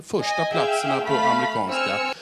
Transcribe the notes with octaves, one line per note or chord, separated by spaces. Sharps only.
D#5 G#5
G#4 E5 F5 G5
A3 F5 B5 B6
C4 G#5 E6 F6 C#7